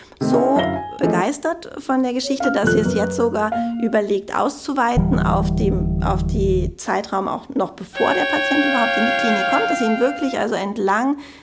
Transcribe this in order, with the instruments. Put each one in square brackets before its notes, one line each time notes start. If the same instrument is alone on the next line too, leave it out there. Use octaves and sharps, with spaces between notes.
[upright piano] C3 D#3 A3 C4 G4
C4 C#4 D#4 E4 G#4 A#4
G1 F#2 E4 F5 A#6 G7
G#5
E3 F3 G#3 A3 C#4 D#4
[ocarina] C#5
[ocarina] C#4 [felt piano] F5 F6
[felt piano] D#1 F3 F#6 [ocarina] A4
[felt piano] F#2 [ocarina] B4
[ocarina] A#3 [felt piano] F5
[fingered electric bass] D1 E3 G3
[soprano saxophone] C#5 [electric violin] G5
[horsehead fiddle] F5